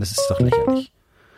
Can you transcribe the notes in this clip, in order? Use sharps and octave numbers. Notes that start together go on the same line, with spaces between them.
C#5
B2
A#4
C4